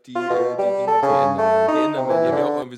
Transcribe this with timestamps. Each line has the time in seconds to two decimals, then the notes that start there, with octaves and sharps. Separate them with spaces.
0.15 F4
0.30 B2
0.59 G3
0.87 A4
1.03 C#3
1.38 A3
1.68 D#4
1.97 C3
2.10 E3
2.32 D3